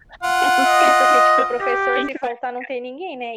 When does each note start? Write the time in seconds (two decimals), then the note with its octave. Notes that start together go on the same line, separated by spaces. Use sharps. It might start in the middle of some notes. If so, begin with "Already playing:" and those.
0.23 F4 F#5
0.65 D#5
1.61 G4